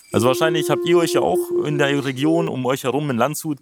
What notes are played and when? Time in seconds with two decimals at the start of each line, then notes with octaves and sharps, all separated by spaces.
0.13 F4
2.22 G4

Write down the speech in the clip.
Also wahrscheinlich habt ihr euch ja auch in der Region um euch herum in Landshut,